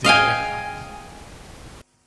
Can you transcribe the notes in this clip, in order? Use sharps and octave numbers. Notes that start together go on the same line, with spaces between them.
D#5 F5 G5 G#5